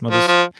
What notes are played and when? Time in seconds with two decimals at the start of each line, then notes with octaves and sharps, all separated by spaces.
0.11 F3
0.28 F3